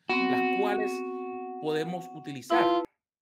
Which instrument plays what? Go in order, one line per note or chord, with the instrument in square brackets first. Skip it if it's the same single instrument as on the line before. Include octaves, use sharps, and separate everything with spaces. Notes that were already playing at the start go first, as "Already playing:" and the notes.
[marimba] B3 C4 [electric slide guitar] F#4
[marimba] E4 B4 A5 [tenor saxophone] F4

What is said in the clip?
las cuales podemos utilizar,